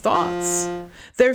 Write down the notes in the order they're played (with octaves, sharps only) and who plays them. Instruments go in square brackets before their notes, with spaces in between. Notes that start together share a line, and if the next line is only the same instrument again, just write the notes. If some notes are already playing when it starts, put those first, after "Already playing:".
[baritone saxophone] F3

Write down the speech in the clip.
thoughts. They're